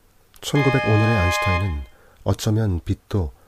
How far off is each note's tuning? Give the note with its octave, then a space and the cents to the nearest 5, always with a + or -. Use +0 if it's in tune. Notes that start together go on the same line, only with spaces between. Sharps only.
D#5 -40 G#5 +0 C6 +0